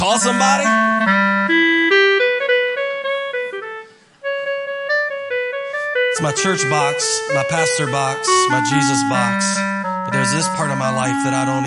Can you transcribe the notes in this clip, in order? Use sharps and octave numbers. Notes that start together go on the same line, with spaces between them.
A3
G3
A3
A3
G3
E4
G4
B4
C#5
B4
C#5
C#5
B4
G4
A4
C#5
C#5
C#5
D5
C#5
B4
C#5
D5
B4
A4
A4
G4
G4
B4
A4
C#5
B4
A4
A4
F#4
D4
C#4
G3
G3
F#3
G3
F#3
G3
A3
C#4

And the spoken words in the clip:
call somebody? It's my church box, my pastor box, my Jesus box. But there's this part of my life that I don't